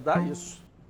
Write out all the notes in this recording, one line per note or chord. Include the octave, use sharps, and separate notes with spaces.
F3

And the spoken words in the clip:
dar isso.